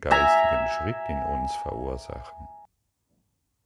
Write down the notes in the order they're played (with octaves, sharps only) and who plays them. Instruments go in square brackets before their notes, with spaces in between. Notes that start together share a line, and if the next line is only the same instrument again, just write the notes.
[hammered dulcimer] E5 G#5 A#5